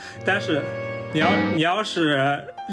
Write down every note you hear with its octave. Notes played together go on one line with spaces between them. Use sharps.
G2 A#2 C#5
F2 G#2 G3 A3 A#3 C#4 B4